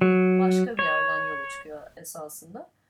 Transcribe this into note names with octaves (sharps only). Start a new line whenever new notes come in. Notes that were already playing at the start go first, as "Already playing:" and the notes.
F#3
C#5